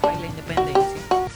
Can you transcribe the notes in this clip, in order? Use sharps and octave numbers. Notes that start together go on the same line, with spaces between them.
D4
F#4
G4
F#4